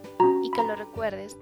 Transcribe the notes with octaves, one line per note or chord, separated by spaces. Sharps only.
C#4 F#4 A#5
B5
A#5